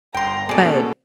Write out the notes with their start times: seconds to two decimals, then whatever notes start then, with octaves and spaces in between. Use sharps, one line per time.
0.14 G1 G5 A#5 C6
0.49 B2 A#3 C#4 G#4 A4 D5